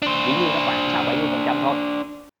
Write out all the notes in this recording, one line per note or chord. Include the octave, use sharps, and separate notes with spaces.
D4 C5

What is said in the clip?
Dĩ nhiên nó khoảng 6 70% thôi.